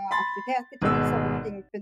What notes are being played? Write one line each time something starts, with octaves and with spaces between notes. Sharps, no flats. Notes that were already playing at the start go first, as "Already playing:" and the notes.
B5 C6 A6
G#1 B2 G#3 E6